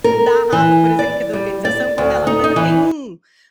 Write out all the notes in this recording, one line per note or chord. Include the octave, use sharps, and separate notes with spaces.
A#4
E3
D5
G3
D5
D2
D#4
D#4
E3